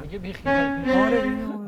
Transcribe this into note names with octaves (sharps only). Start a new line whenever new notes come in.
C#4
C4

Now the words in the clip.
میگه بی خیال میشه. آره دیگه